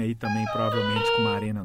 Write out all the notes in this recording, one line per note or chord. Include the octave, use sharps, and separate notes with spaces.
G#5
D#5
B4
A#4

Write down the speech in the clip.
aí também provavelmente com uma arena